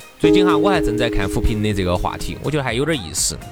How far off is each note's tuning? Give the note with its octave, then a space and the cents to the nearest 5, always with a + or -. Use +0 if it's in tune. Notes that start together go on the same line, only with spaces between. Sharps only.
D#4 +0 G#4 +0